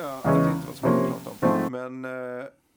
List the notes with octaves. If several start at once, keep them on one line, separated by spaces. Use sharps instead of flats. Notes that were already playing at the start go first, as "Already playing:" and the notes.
E2 C#3 E3 G#3 C#4
C3 F3 A#3 C#4
G#2 F3 A3 C4